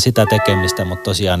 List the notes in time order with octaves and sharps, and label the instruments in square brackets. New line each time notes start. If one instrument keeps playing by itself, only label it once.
[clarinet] G4
A5
E5
F#4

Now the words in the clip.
sitä tekemistä, mutta tosiaan